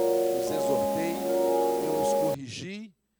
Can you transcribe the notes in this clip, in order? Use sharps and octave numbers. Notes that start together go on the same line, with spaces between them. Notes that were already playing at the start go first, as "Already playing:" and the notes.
Already playing: A#2 F#3 A#4
C#3 G#3
A#2 F#3
A#4
G#4
C#5
C#3 G#3 A#4
A#3
C#4
A#3